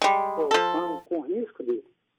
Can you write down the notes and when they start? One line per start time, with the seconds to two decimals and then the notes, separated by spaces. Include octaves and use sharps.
0.02 G3 G#3
0.51 F3 A4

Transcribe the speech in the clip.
com, com risco de